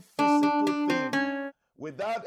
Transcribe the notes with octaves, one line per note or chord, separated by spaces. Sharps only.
D4
D4
D4
C4
C#4